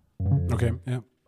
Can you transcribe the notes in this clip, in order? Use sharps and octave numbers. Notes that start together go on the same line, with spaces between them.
F#2
G2
C#3
F2